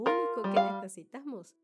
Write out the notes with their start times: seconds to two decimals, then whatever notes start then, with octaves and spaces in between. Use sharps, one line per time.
0.06 F4 A#4
0.44 G3
0.56 F5